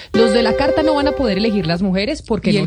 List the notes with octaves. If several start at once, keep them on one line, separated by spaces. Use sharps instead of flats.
G4 C5